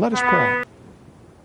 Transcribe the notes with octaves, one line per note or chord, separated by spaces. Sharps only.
B3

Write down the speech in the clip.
Let us pray.